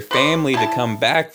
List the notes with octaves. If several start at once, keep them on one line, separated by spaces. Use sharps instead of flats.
B4 C5 D5
E4 A5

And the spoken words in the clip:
family to come back